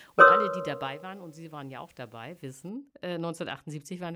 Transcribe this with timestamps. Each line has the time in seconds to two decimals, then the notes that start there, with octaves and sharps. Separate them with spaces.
0.19 A#4 B4 C#5 C6 D#6 E6